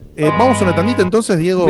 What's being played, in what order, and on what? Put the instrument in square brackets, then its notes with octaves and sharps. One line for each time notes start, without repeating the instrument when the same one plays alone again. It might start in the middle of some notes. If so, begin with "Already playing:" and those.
[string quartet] G2 G#3 B3 [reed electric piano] D#5 C6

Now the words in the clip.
eh, vamos a una tandita entonces, Diego.